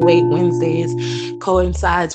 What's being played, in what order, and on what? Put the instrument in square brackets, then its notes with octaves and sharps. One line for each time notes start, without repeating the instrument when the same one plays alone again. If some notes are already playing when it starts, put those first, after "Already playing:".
[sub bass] B2 [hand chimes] D4 F4 A5
[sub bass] D2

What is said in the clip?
weight wednesdays coincides